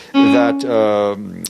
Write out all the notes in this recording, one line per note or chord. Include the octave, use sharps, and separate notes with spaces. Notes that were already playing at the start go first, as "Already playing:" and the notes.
C#4